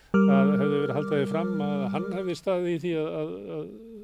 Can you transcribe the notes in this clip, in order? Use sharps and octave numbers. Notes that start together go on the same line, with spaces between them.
G3 A#4 D6 F6